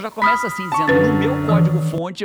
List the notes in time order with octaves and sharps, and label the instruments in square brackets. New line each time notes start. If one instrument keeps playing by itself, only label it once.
[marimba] B5 D#6 F6 [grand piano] B6
[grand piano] A5 C#6
[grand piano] F#2 D3 [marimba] B4 A6
[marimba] D#3 E3